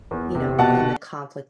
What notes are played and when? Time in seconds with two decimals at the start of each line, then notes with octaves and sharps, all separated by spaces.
0.11 E2
0.35 C3
0.59 B2 F#5 A5